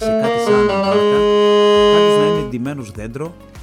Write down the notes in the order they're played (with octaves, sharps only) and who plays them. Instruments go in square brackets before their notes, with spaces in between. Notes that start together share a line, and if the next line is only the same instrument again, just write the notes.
[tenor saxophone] A3
A#3
G#3
G3
G3
G#3